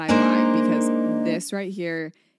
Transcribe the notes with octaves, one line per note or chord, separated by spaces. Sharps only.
G#3 A#3 D4 D#4 A#4 C5